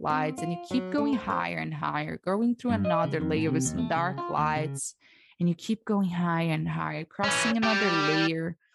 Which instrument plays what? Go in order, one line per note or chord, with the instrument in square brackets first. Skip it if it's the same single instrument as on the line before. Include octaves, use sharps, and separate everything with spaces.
[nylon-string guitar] C4
F4
F#3
A3
C5
C5
[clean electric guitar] G2
D#5
C#3
F2
A2
C3
D#2
A3
C#3
F4
D#2
C#3
[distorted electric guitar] E3 C#4
G3 G4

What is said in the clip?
lights, and you keep going higher and higher, going through another layer with some dark lights, and you keep going higher and higher, crossing another layer